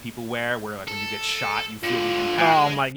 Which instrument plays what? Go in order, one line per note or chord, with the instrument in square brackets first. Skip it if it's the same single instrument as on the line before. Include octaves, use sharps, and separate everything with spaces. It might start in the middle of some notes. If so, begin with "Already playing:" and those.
[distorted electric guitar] A4
[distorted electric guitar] G2 D3 [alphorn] F4
[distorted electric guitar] G#3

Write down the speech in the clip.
people wear, where like when you get shot, you feel the impact. Oh like, my god!